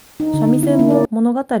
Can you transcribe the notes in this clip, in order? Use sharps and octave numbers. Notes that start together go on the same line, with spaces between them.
D#4
D3
B3
E4
A#3
D5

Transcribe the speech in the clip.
三味線も物語を